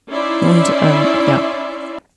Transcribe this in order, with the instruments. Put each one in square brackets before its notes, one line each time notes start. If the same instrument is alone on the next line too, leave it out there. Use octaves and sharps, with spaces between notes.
[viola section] C#4 D#4 E4 D5 E5 C6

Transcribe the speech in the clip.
Und ähm, ja,